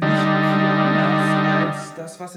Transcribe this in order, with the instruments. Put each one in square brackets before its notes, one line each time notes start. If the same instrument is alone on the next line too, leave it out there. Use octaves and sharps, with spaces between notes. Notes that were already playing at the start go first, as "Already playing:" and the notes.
[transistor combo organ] D3 G3 D#4